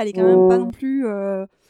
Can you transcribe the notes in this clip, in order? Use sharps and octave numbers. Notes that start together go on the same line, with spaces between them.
C#2 C#3 E3 F#3